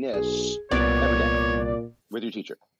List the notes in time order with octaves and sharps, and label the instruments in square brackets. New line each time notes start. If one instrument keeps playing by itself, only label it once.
[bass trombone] B1 [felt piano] G#4
[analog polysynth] C2 D5 [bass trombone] A#2 [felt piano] B3 [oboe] C#5